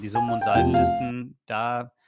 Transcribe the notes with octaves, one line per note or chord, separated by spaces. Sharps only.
G#5
F5
G5
F5
F1 E2 C3 F3 G5
F5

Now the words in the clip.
Die Summen- und Saldenlisten da